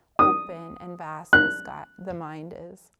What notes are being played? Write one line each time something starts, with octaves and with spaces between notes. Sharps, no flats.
D#6
F#6